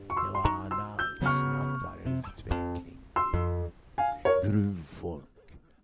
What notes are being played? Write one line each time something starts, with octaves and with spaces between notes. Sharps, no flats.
C#6
C6 E6
C6
A#5 C#6
C6 E6
E6 G6
C#6 F6
C6 E6
F5 G#5
A#4 C#5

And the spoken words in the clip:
Det var en allt snabbare